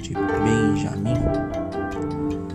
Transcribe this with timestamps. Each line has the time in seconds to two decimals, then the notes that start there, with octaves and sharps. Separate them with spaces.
0.15 G2 G4
0.29 A4
0.38 D3 G4
0.60 D3
0.82 D3
1.05 D3 E4
1.20 E4
1.28 G2 G4
1.50 G2 E4
1.73 G2 G4
1.96 D3 A4
2.18 G2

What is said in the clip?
de Benjamim?